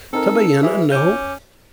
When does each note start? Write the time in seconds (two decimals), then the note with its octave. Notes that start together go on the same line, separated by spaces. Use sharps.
0.13 C4 D#4 A4 A#4
0.63 E3 G#4 E5
0.92 C#4 D6 G6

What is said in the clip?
تبين أنه